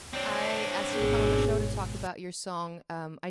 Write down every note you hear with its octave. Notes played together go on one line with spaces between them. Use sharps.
C4 D4 C#5
G#1 B2 G#4